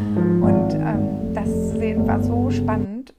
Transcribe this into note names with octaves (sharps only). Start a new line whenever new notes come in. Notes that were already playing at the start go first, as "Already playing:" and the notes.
Already playing: G#2
F3
G#1
D#3
G#1
F1
F1
F1
G1
G1
C#3